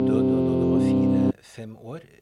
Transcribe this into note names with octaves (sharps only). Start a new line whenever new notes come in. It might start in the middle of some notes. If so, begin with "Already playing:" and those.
Already playing: G2 C3
F2
G2